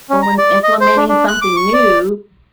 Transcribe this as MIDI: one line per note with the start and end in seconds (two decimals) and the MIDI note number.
0.10 0.21 61
0.22 0.34 82
0.38 0.59 74
0.63 0.74 75
0.81 0.97 72
0.97 1.05 62
1.09 1.25 62
1.28 1.40 90
1.42 1.56 86
1.56 1.73 85
1.73 1.99 74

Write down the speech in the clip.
someone's implementing something new,